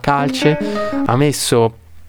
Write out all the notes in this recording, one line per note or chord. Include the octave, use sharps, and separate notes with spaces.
C4
D4
G#3
D#5
C#4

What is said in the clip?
calce ha messo